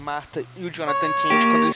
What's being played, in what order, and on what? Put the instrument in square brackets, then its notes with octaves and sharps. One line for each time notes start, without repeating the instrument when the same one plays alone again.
[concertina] C#5
[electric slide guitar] A#3 G4